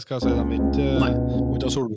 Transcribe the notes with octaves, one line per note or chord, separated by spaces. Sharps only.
C#2
C#2
B2
C#2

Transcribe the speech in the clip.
skal jeg si. De ikke, må ikke ha sol,